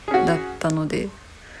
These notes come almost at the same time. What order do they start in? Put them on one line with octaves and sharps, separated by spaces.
G#4 C#4 F#4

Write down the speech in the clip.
だったので